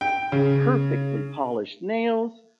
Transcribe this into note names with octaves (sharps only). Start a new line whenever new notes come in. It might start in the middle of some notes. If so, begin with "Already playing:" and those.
G5
C#3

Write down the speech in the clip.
perfectly polished nails,